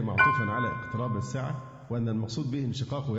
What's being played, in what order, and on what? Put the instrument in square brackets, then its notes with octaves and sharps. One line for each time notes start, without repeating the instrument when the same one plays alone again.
[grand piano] C6 F#6 D7